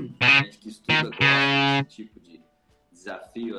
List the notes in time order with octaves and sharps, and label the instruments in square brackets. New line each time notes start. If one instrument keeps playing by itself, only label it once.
[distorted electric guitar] B2
C#3
D#3
C#3